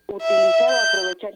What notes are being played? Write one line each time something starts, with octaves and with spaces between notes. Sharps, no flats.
E5
G6